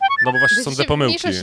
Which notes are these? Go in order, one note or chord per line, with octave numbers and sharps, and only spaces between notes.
G5
C#6
A6
A5
G#6